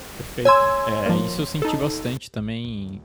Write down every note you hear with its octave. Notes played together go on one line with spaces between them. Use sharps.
C#5 G#5 C6 E6 G#6
F3 A#3
D#4 A4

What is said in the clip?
Perfeito. É, isso eu senti bastante também.